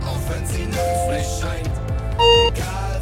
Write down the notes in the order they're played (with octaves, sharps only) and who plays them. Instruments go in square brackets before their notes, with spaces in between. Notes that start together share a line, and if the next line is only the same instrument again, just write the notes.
[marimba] C5 F5
[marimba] A#4 [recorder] A#5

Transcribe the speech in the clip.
auch wenn sie nachts nicht scheint. Egal